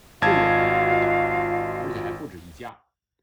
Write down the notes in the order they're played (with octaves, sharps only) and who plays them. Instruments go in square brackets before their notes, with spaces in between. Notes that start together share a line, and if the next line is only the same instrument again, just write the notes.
[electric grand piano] G#1 A5 G#6 [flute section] F4 F#4 D#5 [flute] F5